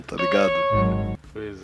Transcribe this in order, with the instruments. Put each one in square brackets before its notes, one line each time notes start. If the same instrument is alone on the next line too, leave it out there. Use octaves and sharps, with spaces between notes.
[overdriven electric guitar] C#5
[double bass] G#1 F#3